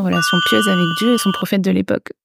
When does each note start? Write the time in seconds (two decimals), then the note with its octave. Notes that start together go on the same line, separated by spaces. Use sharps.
0.13 D6 F#6 F7
0.28 G7
0.42 D6 F#6 F#7